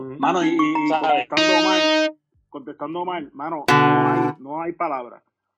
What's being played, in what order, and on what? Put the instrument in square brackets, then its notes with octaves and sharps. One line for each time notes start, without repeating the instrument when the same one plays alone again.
[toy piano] C#4
D#4
C#6
A#5
A#5
F#5
[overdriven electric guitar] D#4
[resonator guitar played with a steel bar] B2 D3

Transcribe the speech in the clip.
Mano, y, y contestando mal, contestando mal, mano, no hay, no hay palabras.